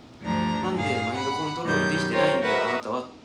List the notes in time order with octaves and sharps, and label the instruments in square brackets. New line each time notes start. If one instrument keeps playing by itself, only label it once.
[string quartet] D2 G2 F3 D4 A#5
G2 A#2 G#4 F5
F#5 B5
F#2 B2 D#3 G3 C#4 G6
F4 A#4 C5 C#5 G5
F#4 A#4 B4 E5 F#5